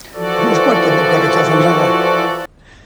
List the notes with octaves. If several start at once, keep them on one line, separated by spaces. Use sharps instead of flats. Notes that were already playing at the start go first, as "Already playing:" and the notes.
E3 F3 F#4 A4 D5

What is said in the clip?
Los cuartos nunca rechazan nada.